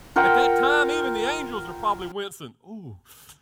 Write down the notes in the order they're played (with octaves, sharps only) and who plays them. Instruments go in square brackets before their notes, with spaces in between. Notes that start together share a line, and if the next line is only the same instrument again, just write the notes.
[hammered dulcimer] F4 A#4 F#5 G5